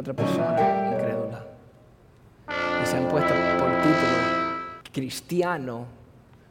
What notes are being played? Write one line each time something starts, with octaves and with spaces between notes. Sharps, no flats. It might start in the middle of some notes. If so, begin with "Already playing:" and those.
D3 F3 F#3 C#4 D#4
E3
G3 G4 A4 A#4 E5 G5
B2 C#5
F2 D4
E4
E4